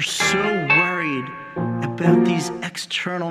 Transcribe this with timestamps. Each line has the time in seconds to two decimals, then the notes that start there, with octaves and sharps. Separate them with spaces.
0.20 D#2 G3 G#4
0.44 F4
0.70 C5 C#5 A5
1.56 A#2 F3
2.04 F3 F#3 A#3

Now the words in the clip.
so worried about these external